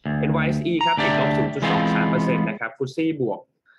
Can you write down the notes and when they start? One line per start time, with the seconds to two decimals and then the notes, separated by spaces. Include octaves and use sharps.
0.06 D2
0.81 A#5
0.97 D2 D4 G4 D5 E5
1.62 E3 G#3 B3 C4 F4